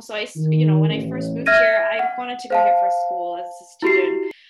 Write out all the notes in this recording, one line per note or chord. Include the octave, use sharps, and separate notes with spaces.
D#3
A1
E5 F6 G#6 A#6 D#7
F#5
C5 F5 A5
E4 F#4 G4 C7